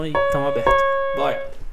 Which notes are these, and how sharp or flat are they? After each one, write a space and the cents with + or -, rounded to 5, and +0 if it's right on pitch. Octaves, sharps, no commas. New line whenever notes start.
C#5 +10
C#5 -25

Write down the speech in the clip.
aí, tamo aberto. Bora.